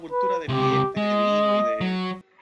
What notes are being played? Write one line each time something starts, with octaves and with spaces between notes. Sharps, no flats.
B4
C#2 C3 G4
G#3 D#5
F#3